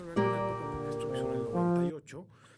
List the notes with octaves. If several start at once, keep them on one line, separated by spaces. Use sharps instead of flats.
A#2 G3 A#3 G4 D5
D3
C3
F3